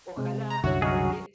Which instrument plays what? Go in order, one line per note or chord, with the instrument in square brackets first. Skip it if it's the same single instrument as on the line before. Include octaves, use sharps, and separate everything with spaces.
[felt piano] C3 G#3
[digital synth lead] A#5
[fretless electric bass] C2 F#2 D3 [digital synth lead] F#4 [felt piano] C#5 E5
[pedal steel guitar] C#3 F#3 G#4 [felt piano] D#5 F6